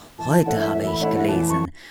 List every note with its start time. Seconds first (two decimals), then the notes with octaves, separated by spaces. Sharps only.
0.19 E3 A5
0.46 A3 E4 C#5 E5 F#5
0.60 E5
0.73 E3 E5
0.87 B5
1.00 A3 E4 C#5 E5 F#5
1.14 F#5
1.28 E3 A5
1.50 C#6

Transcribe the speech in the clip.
Heute habe ich gelesen,